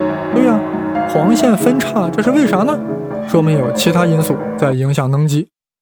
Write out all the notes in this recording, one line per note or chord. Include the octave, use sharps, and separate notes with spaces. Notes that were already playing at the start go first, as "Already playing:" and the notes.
Already playing: F#2 D#3 C#5
G#1
F#2 D#3
G#1
F#2 D#3
G#1 F5
F#2 D#3
D2 E5
C#3 E3
D2
C#3 E3
D2 D5
C#3 E3
D2
C#3 E3
A1 D5
G#2 D#3
A1 C#5
D5
G#2 D#3 C5
B4
A1 A#4
G#2 D#3
A1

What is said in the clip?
对呀，黄线分叉，这是为啥呢？说明有其他因素在影响能级。